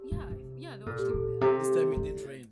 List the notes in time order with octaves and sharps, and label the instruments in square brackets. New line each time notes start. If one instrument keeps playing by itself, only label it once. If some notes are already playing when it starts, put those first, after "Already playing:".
Already playing: [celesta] G4
[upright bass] C3
C3
[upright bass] A#2 [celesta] A4
[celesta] G4
[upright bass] A#2 [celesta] A4
[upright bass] C3 [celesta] G4
[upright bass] D3